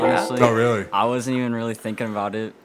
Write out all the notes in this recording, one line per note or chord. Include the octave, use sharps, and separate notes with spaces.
E4 A#4 C5 F#5 A5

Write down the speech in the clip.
Honestly. Oh, really? I wasn't even really thinking about it.